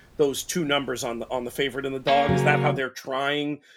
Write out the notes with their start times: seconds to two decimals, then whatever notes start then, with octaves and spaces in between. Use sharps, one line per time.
2.08 A#3 C#4
2.29 C#3 F#3 G#4